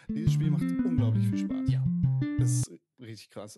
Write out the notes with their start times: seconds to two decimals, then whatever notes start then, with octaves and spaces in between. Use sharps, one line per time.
0.09 A3
0.26 D3
0.44 F3
0.61 C4
0.79 B3
0.98 A2
1.15 G3
1.33 D4
1.50 C4
1.68 C3
1.85 F3
2.03 C3
2.22 D4
2.38 B2